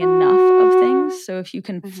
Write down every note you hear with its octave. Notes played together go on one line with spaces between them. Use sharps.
F#4